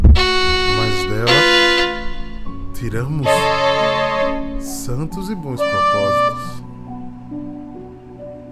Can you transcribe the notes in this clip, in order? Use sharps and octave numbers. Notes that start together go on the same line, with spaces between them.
F#4
F4 B4
A4 C#5 D#5 C6
D5